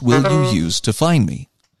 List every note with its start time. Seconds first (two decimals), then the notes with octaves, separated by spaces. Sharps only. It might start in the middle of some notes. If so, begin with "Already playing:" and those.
0.11 D#3
0.24 G3
0.29 F#3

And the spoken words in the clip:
will you use to fine me?